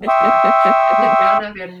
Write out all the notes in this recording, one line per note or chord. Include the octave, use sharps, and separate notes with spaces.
E5 G5 C6 C#6 D#6 E6